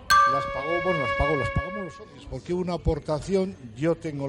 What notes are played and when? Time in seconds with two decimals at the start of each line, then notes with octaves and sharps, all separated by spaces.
0.10 C#5 D6 G6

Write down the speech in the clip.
las pagó, bueno, las pagó, las pagamos los socios, porque hubo una aportación, yo tengo